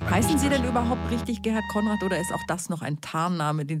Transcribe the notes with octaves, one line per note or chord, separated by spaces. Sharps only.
E2
D#2 G3 G#5
A#5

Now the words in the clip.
Heißen Sie denn überhaupt richtig Gerhard Konrad oder ist auch das noch ein Tarnname, den